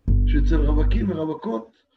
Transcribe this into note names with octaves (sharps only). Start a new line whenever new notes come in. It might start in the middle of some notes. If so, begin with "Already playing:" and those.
G1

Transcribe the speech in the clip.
שאצל רווקים ורווקות,